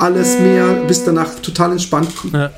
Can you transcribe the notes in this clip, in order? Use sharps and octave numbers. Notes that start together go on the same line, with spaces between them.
B3